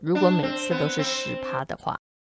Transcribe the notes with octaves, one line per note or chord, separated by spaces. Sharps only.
D4
C4
B3
C4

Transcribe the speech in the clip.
如果每次都是十趴的话，